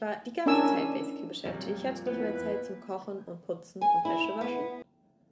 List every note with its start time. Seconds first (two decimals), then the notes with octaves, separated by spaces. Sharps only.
0.46 C#4 D4 E4 A#4 G#5 E6
1.45 F2 A#2 F#3 G3
2.07 B3 E4 B4
3.81 G#5
4.05 E4
4.41 B3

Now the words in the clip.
war die ganze Zeit basically beschäftigt. Ich hatte nicht mal Zeit zum Kochen und Putzen und Wäsche waschen.